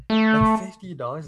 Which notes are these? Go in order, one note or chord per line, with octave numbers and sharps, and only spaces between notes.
A3